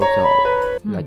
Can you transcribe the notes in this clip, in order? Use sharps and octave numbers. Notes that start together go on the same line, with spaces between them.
C#5 A#5
B5
B4